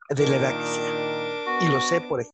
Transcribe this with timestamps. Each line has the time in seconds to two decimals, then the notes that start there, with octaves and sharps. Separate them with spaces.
0.19 A#2 D#3 D4 A#4 D6
1.46 B3 F#4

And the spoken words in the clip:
de la edad que sea. Y lo sé por,